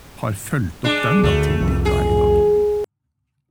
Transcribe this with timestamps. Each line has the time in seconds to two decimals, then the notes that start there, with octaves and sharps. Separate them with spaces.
0.84 G#3 D4
1.23 D2 A3
1.60 C2 F2
1.85 G#4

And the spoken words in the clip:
har fulgt opp den da, til dit du er i dag.